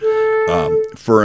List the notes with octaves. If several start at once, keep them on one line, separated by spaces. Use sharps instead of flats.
A4